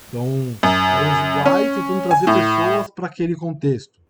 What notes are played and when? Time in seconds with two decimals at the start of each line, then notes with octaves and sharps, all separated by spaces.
0.63 F#2
1.46 C#4
2.11 G#5
2.27 A2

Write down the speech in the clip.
Então eram os iguais tentando trazer pessoas para aquele contexto.